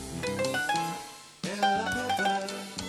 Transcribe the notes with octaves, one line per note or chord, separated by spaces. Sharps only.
B4
C5
F#5
G#5
G5
F#5
G5
F#5
G5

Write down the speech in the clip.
En la peatonal.